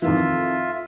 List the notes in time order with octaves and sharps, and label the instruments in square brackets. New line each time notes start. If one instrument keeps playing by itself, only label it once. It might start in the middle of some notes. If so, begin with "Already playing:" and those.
[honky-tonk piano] F2 D#3 E3 [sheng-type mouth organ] F4 E5